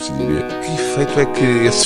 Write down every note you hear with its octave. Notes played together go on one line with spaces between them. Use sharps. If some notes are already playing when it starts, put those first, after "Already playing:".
Already playing: B3 D#4
B2
B3 D#4
B2
G#3 D#4
B2
G#3